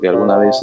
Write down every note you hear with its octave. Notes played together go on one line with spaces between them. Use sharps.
A#2
C3
C3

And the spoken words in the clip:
que alguna vez